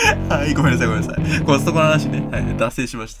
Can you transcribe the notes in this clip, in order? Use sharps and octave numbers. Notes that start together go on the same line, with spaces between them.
F#1
F2 B2 D#3 E3
G1 F2 D#3
A2 D3
G1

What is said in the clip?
はい、ごめんなさい、ごめんなさい。コストコの話ね。はいはい、脱線しました。